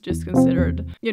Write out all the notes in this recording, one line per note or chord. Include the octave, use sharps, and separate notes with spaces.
E2
C3 F3 C4
E2